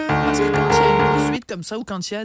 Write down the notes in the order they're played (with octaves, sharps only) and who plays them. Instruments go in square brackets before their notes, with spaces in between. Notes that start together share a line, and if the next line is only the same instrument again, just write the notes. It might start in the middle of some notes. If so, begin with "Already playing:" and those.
Already playing: [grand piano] D#4
D2
D3
G#3
D2
[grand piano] D2 [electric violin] A#4
[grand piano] G#3
D2
D3